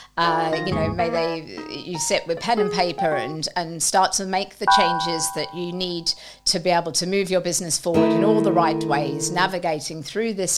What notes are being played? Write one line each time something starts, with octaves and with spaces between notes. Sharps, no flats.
F4 A4 D5 G5
D#3 F4 A#6
G1 D#2 G#2 G#4 C#6
A#3
D5 E5 G#5 B5
D#4
A#5
D5
G#4
G5
F#4
G5 A5 B5 C#6 F#6 G6
D#3 A3 E4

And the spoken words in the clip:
uh, you know may they you sit with pen and paper and and start to make the changes that you need to be able to move your business forward in all the right ways navigating through this